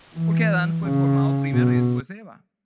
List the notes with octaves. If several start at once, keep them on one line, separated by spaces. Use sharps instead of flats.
E3
C#3
B2